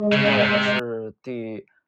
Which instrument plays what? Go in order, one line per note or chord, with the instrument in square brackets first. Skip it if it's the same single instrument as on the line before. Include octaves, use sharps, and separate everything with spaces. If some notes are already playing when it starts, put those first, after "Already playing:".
Already playing: [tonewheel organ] G#3
[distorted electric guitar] C#3
A#2
C3